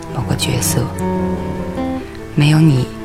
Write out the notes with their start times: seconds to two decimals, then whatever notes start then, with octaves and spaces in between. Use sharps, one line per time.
0.21 F#2
0.41 D#3
0.60 F#2
0.80 F#2
1.00 F#3
1.18 F2
1.37 F#3
1.58 F2
1.77 C4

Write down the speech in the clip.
某个角色。没有你，